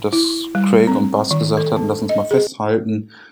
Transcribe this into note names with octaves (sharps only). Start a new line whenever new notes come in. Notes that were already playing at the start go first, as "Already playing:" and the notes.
E4
G3
C4
D#3
A4
A5
D#5
G#4